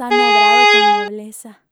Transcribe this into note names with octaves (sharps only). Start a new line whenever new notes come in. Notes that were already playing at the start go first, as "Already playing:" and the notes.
G#4